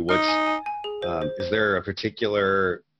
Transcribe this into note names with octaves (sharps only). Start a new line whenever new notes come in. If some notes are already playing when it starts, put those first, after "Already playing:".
D#4 F6
G#5
G#5
G#5
G#4
C5
C5
C5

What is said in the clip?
What's um, is there a particular